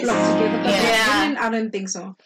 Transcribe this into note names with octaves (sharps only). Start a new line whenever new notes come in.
G#2 F3 G#3 C4 D#4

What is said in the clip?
do flock together. But Yeah. with women, I don't think so.